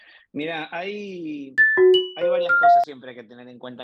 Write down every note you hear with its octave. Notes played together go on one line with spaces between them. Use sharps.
A6
F#4
F#7
C5
F6
F5